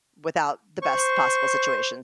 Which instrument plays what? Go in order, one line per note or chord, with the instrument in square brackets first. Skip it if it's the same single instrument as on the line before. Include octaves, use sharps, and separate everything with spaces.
[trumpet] C5 [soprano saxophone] C#6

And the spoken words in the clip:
without the best possible situation.